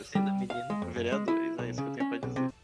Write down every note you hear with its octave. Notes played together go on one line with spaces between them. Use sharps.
G3
F5
G#3
F2
F#2
G#3
E4
B1
C#3
C#4
B1
C3